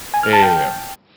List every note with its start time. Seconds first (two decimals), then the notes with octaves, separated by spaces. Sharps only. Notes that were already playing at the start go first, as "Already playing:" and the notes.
0.14 G#5
0.23 F6
0.33 A5
0.43 G5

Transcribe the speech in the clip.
eh,